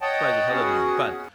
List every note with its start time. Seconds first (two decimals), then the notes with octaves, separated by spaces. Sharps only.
0.01 C#5 D#5 F#5 G5 A5
0.51 B3 C#4 F#4 G#4 F#5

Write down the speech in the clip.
带着他的女伴